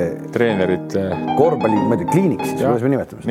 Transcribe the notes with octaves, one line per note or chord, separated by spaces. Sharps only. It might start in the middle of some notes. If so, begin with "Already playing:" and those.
Already playing: D#3 G3 A#3 C#4
D#3 G3 A#3 D#4 G#5
D#3 G3 B3 D#4 G#5
G5
F#5
G#5
A5
C3 D#3 G3 C4 A#5
A5
C3 D#3 G3 G#5